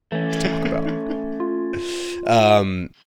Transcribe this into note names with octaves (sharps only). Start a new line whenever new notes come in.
E3 A3 C#4
F4